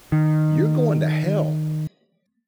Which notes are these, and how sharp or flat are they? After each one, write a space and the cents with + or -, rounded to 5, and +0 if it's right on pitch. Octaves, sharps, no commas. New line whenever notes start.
D#3 -15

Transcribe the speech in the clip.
you're going to hell,